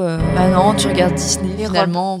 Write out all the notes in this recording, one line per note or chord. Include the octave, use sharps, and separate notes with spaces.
E2 A#2 C#3 G3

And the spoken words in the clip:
euh, Bah non, tu regardes Disney Les finalement.